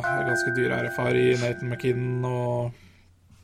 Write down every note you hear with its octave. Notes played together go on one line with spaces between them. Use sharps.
F4 E5 G5 F#6
G6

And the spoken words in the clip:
ganske dyre RFR i Nathan McKinnon og